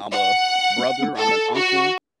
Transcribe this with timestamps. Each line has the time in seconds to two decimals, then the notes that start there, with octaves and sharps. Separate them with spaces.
0.13 F#5
1.18 A4
1.55 F#4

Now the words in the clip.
I'm a brother, I'm an uncle,